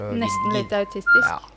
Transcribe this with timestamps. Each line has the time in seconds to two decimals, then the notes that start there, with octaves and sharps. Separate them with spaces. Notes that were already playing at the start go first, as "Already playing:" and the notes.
0.21 C6
1.06 F6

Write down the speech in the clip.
Nesten litt autistisk. Ja,